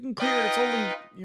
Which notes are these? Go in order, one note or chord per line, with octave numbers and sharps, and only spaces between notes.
D#4 F4 B4 D#5 G5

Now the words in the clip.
can clear it it's only you